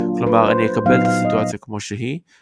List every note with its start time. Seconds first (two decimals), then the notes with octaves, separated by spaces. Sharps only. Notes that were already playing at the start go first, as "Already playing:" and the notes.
Already playing: F#3 A#3 D4 F4
0.27 B4
0.46 C5
0.85 A#2 F#3 B3 D#4 F5
1.05 F5
1.25 D#5